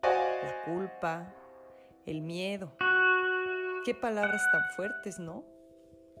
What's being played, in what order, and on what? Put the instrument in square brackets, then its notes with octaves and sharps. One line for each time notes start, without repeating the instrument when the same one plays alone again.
[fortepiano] F#4 C5 D5 D#5 F5 G#5
[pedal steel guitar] F#4
F#5